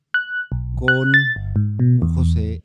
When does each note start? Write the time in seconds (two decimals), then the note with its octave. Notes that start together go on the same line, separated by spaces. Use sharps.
0.14 F#6
0.52 B1
0.88 F#6
1.14 A6
1.36 G1
1.56 G#2
1.79 B2
2.02 E2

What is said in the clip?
con un José